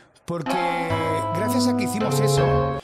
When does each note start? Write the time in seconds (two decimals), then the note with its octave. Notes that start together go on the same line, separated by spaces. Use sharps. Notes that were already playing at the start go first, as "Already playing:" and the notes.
0.46 F3 C4 C#4
0.90 G#2 E4
1.36 B3
2.00 C#3 C4 A4
2.37 D#2 C5 C#5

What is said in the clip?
Porque gracias a que hicimos eso,